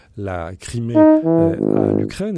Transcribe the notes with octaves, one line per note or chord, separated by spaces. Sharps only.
D#4
E3
G#1